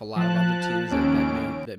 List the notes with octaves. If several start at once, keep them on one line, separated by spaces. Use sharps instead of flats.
F3 A5 F#6
D#2 C#4 D7